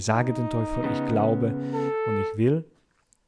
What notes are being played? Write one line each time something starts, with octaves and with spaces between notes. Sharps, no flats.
D#4
C#3 B3
A4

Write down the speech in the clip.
sage den Teufel, ich glaube und ich will.